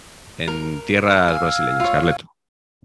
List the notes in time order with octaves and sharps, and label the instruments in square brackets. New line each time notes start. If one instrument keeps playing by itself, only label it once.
[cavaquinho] A#4
[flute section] F5 E6 F6 [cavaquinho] G#5
[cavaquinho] F4 C#5